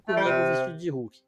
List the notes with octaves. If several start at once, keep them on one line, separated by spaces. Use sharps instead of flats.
A3
G3
C3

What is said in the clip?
comigo vestido de Hulk.